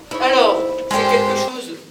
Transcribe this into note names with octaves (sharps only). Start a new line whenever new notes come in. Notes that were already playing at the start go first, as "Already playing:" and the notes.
D#4 E4 C5 C#5
G#2 G#3 C#4 G4 A4 C5 G5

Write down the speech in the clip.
Alors, c'est quelque chose